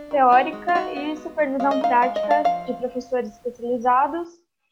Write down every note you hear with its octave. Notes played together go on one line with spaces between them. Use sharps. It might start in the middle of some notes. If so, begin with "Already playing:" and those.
Already playing: D4
D#3
D#4 F#4
G#3
F4
D#4 F#4
B3
G#3
G#3
G#3 F5
D#5
D#4 F5
G#3 F5
D#5
G#3
F5
F3 F5